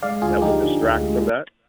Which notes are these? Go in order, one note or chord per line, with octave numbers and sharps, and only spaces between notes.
G#3 D5 F5
D2 F4 G#4
F3 D#4 G4
D3
D2
G#3